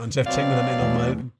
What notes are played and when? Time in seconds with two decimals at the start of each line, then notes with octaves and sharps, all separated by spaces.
0.26 B2 F#3 C4 D5 F5
0.77 E2 A3